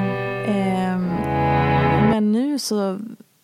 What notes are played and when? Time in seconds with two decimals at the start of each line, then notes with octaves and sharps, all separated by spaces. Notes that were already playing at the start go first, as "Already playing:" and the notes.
Already playing: B2 G3 B3
1.06 E2 C#3 E3 G#3 B3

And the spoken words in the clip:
Ehm, men nu så...